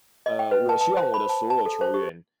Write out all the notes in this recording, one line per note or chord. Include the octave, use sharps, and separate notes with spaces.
D#5
G5
B4
A5
A5
C5
B5
A5
A5
A4
C5
G4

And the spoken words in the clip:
呃，我希望我的所有球员